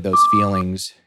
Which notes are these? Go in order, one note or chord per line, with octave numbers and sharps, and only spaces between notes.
D6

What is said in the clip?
those feelings.